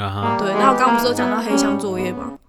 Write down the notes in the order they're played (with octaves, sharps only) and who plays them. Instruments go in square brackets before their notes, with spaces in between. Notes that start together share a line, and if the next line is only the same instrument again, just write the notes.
[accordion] G3 [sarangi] A#3
[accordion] E3
[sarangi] G#3 [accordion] G4
[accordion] B3
[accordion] E3 [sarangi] A#3
[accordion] G#2
[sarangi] B3 [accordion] E4
[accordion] A#3
[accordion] G3 [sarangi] C#4
[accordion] G#2
G#2
B3
C#3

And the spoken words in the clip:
啊哈，对，那我刚刚不是有讲到黑箱作业吗？